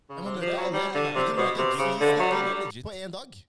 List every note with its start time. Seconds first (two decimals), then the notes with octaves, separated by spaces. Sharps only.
0.09 C#3
0.25 C3
0.41 F3
0.57 F#3
0.73 G3
0.95 D3
1.15 C3
1.37 B2
1.58 C3
1.79 C#3
2.00 D3
2.20 F#3
2.31 G3